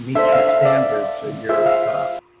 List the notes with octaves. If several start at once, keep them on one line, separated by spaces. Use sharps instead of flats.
D4 A4 C5 E5
F5
E5
D5
F4 G#4 C5 E5
F5